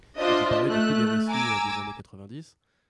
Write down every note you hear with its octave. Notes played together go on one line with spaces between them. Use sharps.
D4 F4 C5 D#5 E5
A3 F#6
G#5 A#5 D6 E6